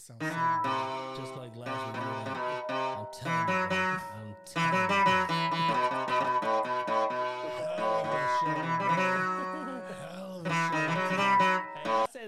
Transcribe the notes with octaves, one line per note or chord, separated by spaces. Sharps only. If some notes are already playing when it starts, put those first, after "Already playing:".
D#3
E3
C3
C3
B2
C3
C3
B2
C3
E3
F#3
F#3
E3
F#3
G3
F#3
E3
E3
A2
B2
C3
B2
C3
B2
A2
B2
A2
B2
A2
A2
B2
D#3
D#3
E3
G3
E3
F#3
F#3
E3
D#3
E3
F#3
F#3
G3
F#3
A2